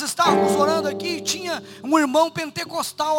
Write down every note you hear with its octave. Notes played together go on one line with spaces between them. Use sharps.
G#2 F3 G3 A3 G#5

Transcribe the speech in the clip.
estávamos orando aqui e tinha um irmão pentecostal